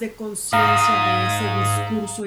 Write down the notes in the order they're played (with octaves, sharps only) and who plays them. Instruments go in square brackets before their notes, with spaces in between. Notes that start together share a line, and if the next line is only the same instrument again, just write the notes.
[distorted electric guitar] G#2 [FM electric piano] F5 A#5 [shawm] D#6